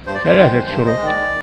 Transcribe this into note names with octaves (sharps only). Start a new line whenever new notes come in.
G2 C5
D5
C5
D#3 G#3
G2 C5
D#5
G#3
D#3 D5